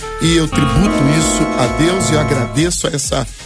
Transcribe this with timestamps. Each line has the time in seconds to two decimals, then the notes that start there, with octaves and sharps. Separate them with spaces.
0.02 A4
0.52 F1 A3 A#3 C4 C#6 D#6
0.86 B2 D#4 F4 E5 C#6
2.00 A2